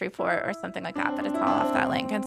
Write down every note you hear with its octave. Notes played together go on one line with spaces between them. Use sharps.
E4
D4
C4
D4
E4
D4
C4
C4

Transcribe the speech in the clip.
report or something like that, but it's all off that link. And